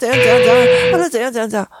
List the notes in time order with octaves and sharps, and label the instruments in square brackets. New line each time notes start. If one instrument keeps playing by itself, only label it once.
[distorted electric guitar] F2 B2 [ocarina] B4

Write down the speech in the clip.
怎样怎样怎样啊？那怎样怎样怎样？